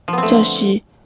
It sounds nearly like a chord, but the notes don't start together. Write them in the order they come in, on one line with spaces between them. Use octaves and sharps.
F3 B3 C4 A3 D3